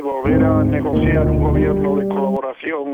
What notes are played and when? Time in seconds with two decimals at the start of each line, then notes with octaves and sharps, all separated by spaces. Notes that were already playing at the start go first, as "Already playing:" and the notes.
0.25 D2 G#2 G3 C4
0.93 E1 D2 A#2 D#3
1.54 G3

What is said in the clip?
volver a negociar un gobierno de colaboración